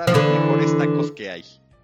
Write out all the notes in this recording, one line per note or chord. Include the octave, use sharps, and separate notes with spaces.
F3
D3 E3